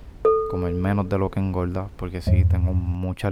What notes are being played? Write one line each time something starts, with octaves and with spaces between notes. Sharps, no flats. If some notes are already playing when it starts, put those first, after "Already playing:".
A4
E2 G2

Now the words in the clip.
Comer menos de lo que engorda, porque sí, tengo muchas